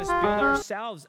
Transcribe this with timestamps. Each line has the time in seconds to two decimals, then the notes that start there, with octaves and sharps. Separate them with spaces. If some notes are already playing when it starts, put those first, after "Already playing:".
Already playing: G4
0.08 F4
0.23 G#3 G#4
0.40 C#4